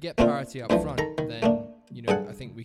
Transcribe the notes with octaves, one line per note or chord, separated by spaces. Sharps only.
A3 A#3 C4 D4 F4
D2 D3 E3 F3
D#3 A4 A#5
D#3
A3 A#3 D4
G2 G#4 A4 F#5